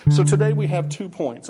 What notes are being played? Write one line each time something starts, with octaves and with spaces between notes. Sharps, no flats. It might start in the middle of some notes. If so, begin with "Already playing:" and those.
D3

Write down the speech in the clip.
So today we have two points.